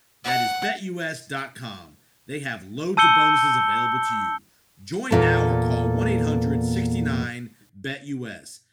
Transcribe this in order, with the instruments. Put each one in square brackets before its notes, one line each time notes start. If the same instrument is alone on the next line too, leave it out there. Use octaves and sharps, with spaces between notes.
[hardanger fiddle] F#5
[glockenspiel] A5 E6 G6 C#7 G7
[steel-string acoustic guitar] E2 A#2 A4